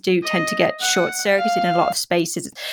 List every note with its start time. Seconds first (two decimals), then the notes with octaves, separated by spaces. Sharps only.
0.22 D#5
0.80 F#5
1.38 F5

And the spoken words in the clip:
do tend to get short circuited in a lot of spaces.